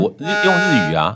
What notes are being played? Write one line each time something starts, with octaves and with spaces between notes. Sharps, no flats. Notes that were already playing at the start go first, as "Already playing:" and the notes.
G#3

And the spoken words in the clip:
日用日语啊？